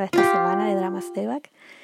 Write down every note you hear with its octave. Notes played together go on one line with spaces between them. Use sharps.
F4 G4